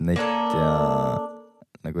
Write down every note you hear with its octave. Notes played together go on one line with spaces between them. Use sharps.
A#3 C#4 D4 A4